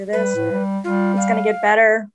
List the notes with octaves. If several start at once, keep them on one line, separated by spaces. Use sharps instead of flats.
G3 B4
A2
G3
G3 F4
F5